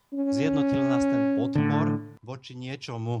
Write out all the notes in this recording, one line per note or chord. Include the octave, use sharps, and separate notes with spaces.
C#4
A2 D3